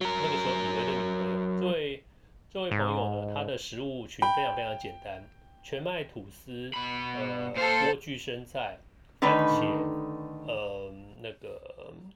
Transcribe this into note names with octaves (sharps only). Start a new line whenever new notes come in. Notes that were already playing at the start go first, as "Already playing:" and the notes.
F#3 A#4
G#2
G5 B5
B2 B5
A#2 A4 C5 F5
D3 D#3 A3 D#4 B4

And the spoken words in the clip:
那个时候以为的女朋友。这位这位朋友呢，她的食物群非常非常简单：全麦吐司、呃莴苣生菜、番茄、嗯、呃那个